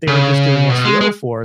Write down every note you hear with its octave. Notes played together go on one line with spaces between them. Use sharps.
C#3
B2
G#3
G#3